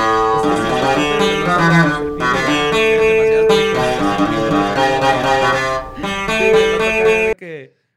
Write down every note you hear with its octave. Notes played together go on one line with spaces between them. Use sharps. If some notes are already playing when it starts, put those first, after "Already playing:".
Already playing: A2
G2
A2
B2
C3
D3
G3
F3
E3
E3
D3
B2
C3
D3
A3
A3
G3
B2
G2
G2
A2
G2
C3
C3
B2
C3
B2
C3
G3
A3
G3
A3
A3